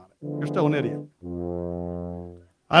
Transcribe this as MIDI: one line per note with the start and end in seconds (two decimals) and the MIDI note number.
0.23 0.99 50
0.23 0.99 52
0.23 0.99 53
0.23 0.99 56
0.23 0.99 59
0.23 0.99 71
1.23 2.44 41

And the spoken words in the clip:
it. You're still an idiot. I